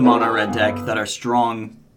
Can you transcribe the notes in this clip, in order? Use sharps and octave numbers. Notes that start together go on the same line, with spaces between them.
C#4 D#4 E4 F#4 A#4 B4
G5 G#5 D#6 E6 F#6
G1
B4